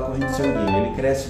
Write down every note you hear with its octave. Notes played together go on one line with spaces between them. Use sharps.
C4 D5
C4
D4 B4
E4
A5
D4